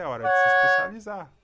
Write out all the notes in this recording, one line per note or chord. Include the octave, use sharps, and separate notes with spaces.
C#5 F#5